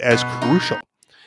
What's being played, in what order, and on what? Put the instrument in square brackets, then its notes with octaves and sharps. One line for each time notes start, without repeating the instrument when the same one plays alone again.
[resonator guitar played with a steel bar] B2 [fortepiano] B3
[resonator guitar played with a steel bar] D#4